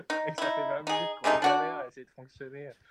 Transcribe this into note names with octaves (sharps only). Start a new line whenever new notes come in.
D#4
D#4 E4
D#4 G#4
C3 G#3 A3 D#4
D4 F#4 D5